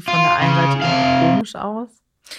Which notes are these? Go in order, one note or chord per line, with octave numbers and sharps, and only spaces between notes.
F4
C#3
C3 F5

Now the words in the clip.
von der einen Seite irgendwie komisch aus.